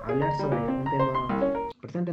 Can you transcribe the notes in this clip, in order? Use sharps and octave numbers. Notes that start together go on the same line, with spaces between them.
G#4
A#5
G3
A#2
C4
A#5
C5
C6
C2
C#4
A#4